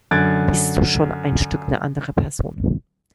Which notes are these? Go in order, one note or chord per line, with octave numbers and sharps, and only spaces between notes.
F#2 D3 F#6 G#6 A6 D7